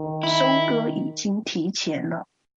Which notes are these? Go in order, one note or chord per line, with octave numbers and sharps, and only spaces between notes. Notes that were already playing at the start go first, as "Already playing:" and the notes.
Already playing: D#3
E4